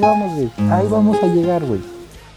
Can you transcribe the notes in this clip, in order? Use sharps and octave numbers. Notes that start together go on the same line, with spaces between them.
G#5
G#2
G#4
F4